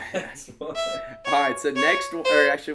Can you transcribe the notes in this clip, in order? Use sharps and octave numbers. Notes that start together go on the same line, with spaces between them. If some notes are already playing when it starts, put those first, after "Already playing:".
E5
C#5
C#5
C5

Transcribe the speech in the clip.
next one? All right, so next, one- or actually,